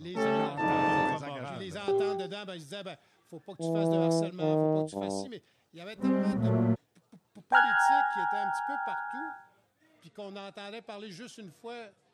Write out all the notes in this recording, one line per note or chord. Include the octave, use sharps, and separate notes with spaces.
A3 C#4 G4 A4
F#1 F2 G#2 D#4 D5 A5
G4
E3
D#3
G2
G3 G#3 C4
A#2 F#3 A3
G5 G#5 A#5 F6 F#6 G#6